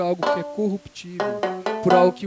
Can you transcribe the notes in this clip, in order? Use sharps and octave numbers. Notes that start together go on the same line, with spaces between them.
E4
D4
G#3
F#3
A3
B3